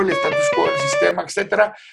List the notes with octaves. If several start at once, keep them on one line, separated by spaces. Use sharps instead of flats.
C#5
D5
B4
C#5
C#5
D5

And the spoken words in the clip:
el status quo del sistema, etcétera,